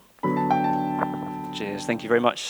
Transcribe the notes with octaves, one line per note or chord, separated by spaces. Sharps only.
D3 F#3 B3 B5
A5
G5
A5